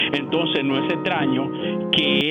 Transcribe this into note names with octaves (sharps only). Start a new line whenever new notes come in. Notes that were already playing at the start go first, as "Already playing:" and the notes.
Already playing: D3 F#3 B3 D#4
D3 F#3 B3 D#4
D3 F#3 B3 D#4
D3 F#3 B3 D#4
F3 G#3 C4
F3 G#3 C4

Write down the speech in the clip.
Entonces no es extraño que